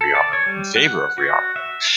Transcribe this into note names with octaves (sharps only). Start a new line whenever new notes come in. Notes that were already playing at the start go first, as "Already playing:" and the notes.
A4
D5
C#5
G3
F#5
F#4
E5